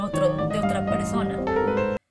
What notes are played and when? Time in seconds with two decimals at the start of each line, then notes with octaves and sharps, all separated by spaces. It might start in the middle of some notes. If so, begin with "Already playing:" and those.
Already playing: D5
0.13 D#3 C#5
0.38 A1 D5
0.51 D#5
0.63 G2 F5
0.87 A1 D#5
1.12 G3
1.38 C4
1.47 A4
1.56 A#4
1.63 G#2 B4
1.77 C5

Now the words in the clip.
otro de, otra persona.